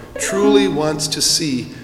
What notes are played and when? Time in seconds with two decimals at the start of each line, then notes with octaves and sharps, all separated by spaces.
0.15 C#5
0.22 A4
0.29 E5
0.36 F4
0.43 C#4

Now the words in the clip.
truly wants to see